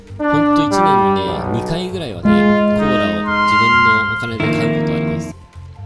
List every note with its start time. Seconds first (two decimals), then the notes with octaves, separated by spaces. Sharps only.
0.20 D4
0.71 G3
1.25 B1
2.25 G#3 F4
2.79 D#4
3.27 C6 F6
4.40 F2 D#3 A#3 E4